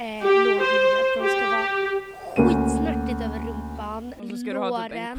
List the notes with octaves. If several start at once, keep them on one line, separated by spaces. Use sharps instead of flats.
G4
C5
G4
D2 A#3 C#4 D#7